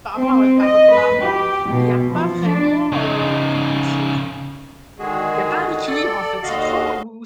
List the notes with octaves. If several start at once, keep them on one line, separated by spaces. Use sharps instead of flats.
C4
D#5
B4
G4
B2
F3
D4
C#3 D#4
D3 D#3 G#3 F#4 G#4
A4 D5
D#2 D3 F#4 D#5 F5